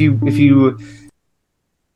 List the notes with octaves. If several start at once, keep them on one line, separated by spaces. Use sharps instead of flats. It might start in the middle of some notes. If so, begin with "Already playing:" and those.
Already playing: A2
D4